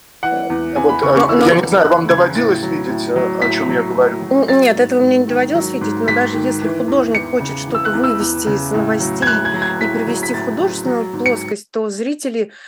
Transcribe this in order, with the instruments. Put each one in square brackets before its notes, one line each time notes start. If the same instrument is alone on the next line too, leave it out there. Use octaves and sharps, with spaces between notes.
[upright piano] E3 F#5
E2
E2 G#5
B5
C#3 C#6
C#6
E3 E6
E2
E2 F#6
C#3 G#6
A2 A6
F#3
A2
F#3
A2 B6
F#3
A2
F#3
F#3 A6
G#2
G#2
D#3
F#3
G#2
G#2 B6
D#3
E3
E2
E2 C#7
C#3
E3
E6
F#6
E2
E6
E2
C#3
A2
F#3
G#6
A2 F#6
G#6
F#3
G#6
A2 B6
F#3
B6
A2 A6
F#3
F#3
G#2
C#7